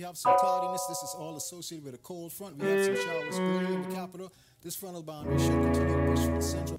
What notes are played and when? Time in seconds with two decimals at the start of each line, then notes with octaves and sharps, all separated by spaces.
0.25 C5 C#5 F#5 B5 D#6
2.61 G3
2.95 B4
3.29 F#3
5.23 E2 C#3 E3